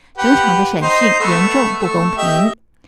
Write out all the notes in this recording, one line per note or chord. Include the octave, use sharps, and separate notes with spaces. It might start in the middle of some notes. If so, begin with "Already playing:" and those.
G4 B4 F#5
D#4 C5
A3 B3
A3
G4 D#5 E5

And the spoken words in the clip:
整场的审讯严重不公平。